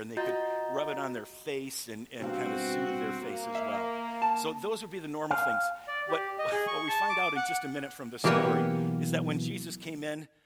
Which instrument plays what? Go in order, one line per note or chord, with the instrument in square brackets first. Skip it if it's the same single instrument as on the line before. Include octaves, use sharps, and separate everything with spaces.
[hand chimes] F4 F#4 D#5 A#5 G6 A6
[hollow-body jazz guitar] B1 G2 F5 [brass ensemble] C4 F#4
[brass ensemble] A#3
[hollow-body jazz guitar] E5
A5
[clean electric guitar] F5
[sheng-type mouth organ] D5
G4
D#5
G#4
C#6
A5
D6
F#5
[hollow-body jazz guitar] B1 E3 A#3 G4 F#5 G#5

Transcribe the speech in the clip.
and they could rub it on their face and, and kind of soothe their face as well. So those would be the normal things. What, what we find out in just a minute from this story is that when Jesus came in,